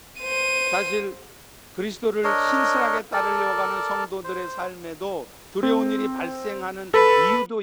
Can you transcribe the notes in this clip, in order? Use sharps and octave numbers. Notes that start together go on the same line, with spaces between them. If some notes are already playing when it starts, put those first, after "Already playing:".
C5 D#7
D4 A#4 C#5 D#5
A4 A#4 D5 A5
C5
C4
A4 B4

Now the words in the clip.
사실 그리스도를 신실하게 따르려고 하는 성도들의 삶에도 두려운 일이 발생하는 이유도